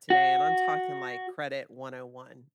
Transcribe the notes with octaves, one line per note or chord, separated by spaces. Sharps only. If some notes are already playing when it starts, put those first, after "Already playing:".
F#4